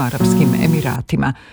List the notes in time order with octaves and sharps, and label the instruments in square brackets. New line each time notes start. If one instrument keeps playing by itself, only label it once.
[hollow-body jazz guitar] A#2 F#3